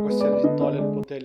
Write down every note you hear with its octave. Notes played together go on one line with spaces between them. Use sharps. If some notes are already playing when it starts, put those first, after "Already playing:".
Already playing: G#3
B3
D5
B3
D5
D3 D#5
D3 D#5
G#3 D5